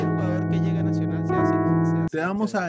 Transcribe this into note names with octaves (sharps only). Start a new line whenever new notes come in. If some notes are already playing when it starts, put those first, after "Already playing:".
Already playing: G#2 E3 F#4
G#2
E3
G#2
E3
F#4
G#2 E4
E3